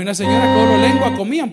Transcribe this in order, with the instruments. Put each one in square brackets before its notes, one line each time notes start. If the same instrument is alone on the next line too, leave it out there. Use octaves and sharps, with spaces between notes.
[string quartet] G2 C4 A#5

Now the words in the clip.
una señora que solo lengua comían,